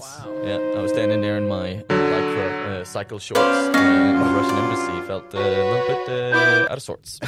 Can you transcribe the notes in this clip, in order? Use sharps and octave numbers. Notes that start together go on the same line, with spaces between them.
D#4 C5
D3 F#3
B2 F#3 C#4 B4 C5 D5 F5
G3 C#4 F#4 D#5 F5
G2 F#3 F4
D5
F#4 B4 C#5
B3 E4 D6 G6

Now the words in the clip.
Wow. yeah, I was standing there in my uh, lycra uh, cycle shorts uh, in the Russian embassy. Felt uh, a little bit uh, out of sorts.